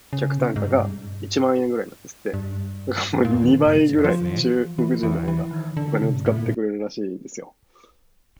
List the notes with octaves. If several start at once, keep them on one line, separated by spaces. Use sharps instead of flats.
C#3
B2
G#2
G2
G2
A#2
D#3
C#3
D#3
F3
E3
E3
E3
E3
D#3
D3
C3
G#2
A2
A#2